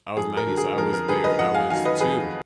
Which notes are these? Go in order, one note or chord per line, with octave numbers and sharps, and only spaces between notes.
F2 G#4
A#4
D3 F#3
G#4
F2 A#4
A#4
D3 F#3 G#4 B4
B4 D#5
F2 D#5 F#5
F5 G#5
D#3 F#3 F5 G#5
B4 D#5
F2 G#4 B4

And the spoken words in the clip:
I was ninety, so I was there. I was two.